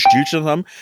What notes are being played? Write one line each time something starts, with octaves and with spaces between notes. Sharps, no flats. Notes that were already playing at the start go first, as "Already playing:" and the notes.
G5